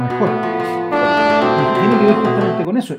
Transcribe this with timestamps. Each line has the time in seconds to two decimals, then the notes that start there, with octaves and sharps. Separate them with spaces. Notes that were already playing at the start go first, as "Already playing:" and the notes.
Already playing: B3
0.10 B2
0.27 A2
0.43 F3
0.60 F3
0.92 A2 D4
1.05 G2
1.17 A2
1.30 A2
1.41 B2 C4
1.58 C3
1.75 B2
1.91 A2
2.08 A2
2.25 B2
2.41 A3